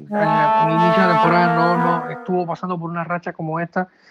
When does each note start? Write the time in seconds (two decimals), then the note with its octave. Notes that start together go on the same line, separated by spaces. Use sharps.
0.09 G#3
0.25 A3
0.74 A3
1.24 A#3
1.74 B3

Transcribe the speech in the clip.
en, el inicio de la temporada, no, no estuvo pasando por una racha como esta,